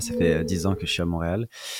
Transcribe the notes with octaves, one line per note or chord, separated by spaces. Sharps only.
A#3
B4
A4
G#4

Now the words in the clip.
Ça fait dix ans que je suis à Montréal